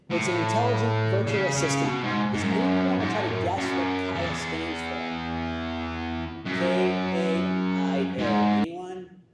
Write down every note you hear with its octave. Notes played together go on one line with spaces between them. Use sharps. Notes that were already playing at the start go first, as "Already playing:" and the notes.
A2
C#3
C#3
B2
G#2
G#2
F#2
G#2
A2
F#2
F#2
E2
F#2
G#2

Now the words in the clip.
It's an intelligent virtual assistant. Does anyone want to try to guess what Kaia stands for? K A I A. Anyone